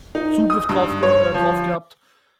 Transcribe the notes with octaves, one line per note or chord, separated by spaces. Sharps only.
D#4
D#6
G2
C#5
F3